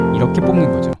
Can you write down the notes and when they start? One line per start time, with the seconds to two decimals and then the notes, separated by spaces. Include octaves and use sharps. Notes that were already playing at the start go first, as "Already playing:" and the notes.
Already playing: F2 C3 F3 A3 C4 A#4
0.42 C3 F3 C4 D5
0.57 C5